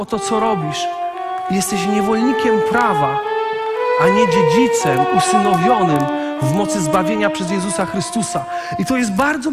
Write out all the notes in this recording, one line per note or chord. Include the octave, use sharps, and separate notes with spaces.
G4
F4
F#4
G4
A4
G#4
A4
B4
A#4
F#4
D4
D#4
E4
F4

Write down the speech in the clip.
o to, co robisz. Jesteś niewolnikiem prawa, a nie dziedzicem usynowionym w mocy zbawienia przez Jezusa Chrystusa. I to jest bardzo,